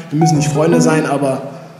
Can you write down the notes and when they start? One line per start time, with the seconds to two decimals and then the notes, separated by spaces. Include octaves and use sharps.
0.21 F#5
0.35 C2
0.55 G#4
0.72 B3
0.89 D4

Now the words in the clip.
Wir müssen nicht Freunde sein, aber